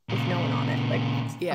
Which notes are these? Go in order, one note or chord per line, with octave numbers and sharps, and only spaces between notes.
A#2 C#3